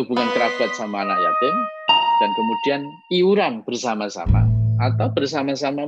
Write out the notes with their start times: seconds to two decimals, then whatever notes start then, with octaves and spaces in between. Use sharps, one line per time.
0.16 B3 D#5 C6 B6
1.01 D#5
1.89 A#5
4.26 A2 E3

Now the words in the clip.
hubungan kerabat sama anak yatim, dan kemudian iuran bersama-sama, atau bersama-sama